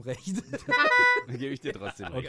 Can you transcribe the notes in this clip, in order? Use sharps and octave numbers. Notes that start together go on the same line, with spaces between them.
B4
D4
D#5
B4